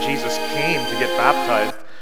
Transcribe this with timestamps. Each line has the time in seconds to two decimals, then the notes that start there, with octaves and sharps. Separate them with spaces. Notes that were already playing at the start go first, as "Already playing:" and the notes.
Already playing: A#3 D#4 G#4
0.24 G6
0.86 C4 F4 G#4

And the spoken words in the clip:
Jesus came to get baptized